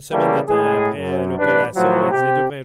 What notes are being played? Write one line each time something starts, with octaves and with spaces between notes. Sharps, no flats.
C#3 E3 G3 A3 A#3
A2 G#3 G#4
F#2
A1 G2 D4 B4
A2 F3 F#3
C3 G4